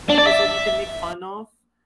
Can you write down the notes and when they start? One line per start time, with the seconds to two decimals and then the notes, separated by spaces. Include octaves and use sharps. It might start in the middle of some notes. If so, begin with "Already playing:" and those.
0.09 D4
0.18 D5
0.27 E5